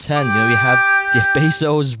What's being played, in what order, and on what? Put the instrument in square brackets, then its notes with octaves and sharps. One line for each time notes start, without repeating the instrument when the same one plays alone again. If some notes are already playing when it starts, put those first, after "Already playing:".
[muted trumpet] G4 [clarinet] D6